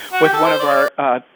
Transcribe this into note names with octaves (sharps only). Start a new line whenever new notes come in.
F#4
G4
A4
C5
D5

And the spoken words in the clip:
with one of our uh,